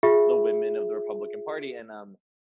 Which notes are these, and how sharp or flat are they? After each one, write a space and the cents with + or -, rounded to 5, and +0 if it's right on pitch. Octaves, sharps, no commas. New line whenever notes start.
F4 +25 G#4 +10 E5 +0